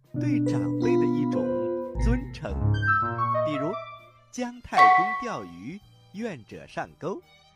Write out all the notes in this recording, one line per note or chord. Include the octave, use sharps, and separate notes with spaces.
B2 D4
B4
B3 F4 B5
B4 C5
A1 B2
C#2
G#2
G6
E6
A#2
C#6
D#5
E5
D6
F#5 C#6 B6